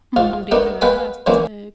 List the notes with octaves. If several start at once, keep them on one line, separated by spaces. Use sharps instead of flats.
G#2 F4 F5
A3 B3 D4 D#4 A#4
G#3 B3 B4 F5 G5 G#5
D3 E3 G#3 A#3 C4 C#4